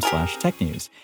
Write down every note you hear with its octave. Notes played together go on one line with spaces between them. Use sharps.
G4 G#4 A#4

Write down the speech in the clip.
slash technews.